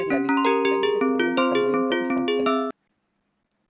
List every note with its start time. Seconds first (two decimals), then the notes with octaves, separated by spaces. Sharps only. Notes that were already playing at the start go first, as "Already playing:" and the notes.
Already playing: G4
0.10 C#4
0.29 C#4 A#5
0.37 C6
0.45 G4 A#4 A#5
0.65 G4
0.83 G#4
1.01 C4
1.20 F4
1.37 C4 C5 C6
1.55 G#4
1.74 C4
1.92 F4
2.10 C4
2.28 G#4
2.46 C4 E5 E6